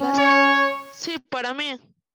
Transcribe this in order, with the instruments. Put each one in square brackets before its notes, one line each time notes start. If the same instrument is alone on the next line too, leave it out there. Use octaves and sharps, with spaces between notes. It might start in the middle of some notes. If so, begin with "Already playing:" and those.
Already playing: [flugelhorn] C#4
[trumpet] C#5